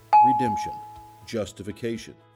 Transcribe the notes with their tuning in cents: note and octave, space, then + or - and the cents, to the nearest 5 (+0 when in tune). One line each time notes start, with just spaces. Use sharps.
G#5 +30